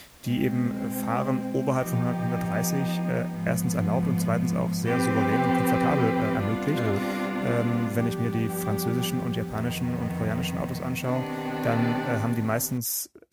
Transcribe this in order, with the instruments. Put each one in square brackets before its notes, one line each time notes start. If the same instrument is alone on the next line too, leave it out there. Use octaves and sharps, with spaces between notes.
[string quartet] B2 G#3 C4
F3 B3 D#4 G4
G#2 F3 B3
F3 C4 G4 B4
C3 G3 B3 D4 F4
G2 F3 B3 D4 G4
F2 D#3 B3
C3 D#3 B3 D4